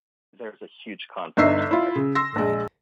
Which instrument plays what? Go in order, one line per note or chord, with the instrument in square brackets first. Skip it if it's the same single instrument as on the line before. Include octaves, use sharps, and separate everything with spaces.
[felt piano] G1 G2 D#4 E5 E6 C7
E4 F4
C#3
C6 E6 A#6
A#1 G#3